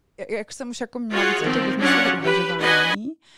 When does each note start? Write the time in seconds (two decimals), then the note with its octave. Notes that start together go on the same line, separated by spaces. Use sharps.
1.12 F4 F#4 G#4 C#5 F#5
1.41 D#3 F3 C4
1.79 F#3 C#4 D4 F4 C#5 F#5
2.22 G4 B4
2.58 D4 F#4 B4 D#5 F#5 G#5